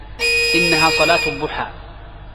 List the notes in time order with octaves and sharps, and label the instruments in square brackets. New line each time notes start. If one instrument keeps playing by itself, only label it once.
[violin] A#4 D#7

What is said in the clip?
إنها صلاة الضحى